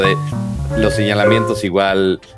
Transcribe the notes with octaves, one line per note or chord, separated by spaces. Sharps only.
D3 C#6
A#2 G3
C#2 C#3
B1 D3 C#5
A2
F4 G#4 C5